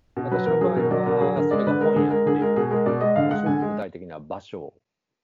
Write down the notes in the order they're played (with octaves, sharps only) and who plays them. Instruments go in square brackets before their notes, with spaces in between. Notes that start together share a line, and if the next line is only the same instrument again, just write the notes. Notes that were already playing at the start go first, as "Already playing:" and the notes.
[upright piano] B2
F#3 B4
B2 A#4
F#3 G#4
B2 A#4
F#3 D5
B2 A#4
F#3 G#4
D3 A#4
G#3 D5
D3 B4
G#3 A#4
D3 G#4
G#3 A#4
D3 G#4
G#3 A#4
B2 G#4
G#3 A#4
B2 D5
G#3 D#5
D3 F5
G#3 F#5
D3 G#5
G#3